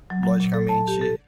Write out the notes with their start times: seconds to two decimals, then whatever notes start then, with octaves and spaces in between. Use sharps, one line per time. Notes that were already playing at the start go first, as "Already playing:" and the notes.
0.10 F#3
0.23 F#3
0.40 A#2
0.54 A4
0.69 A5
0.88 G4
1.01 A4